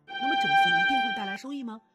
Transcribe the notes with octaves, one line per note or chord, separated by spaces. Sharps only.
G5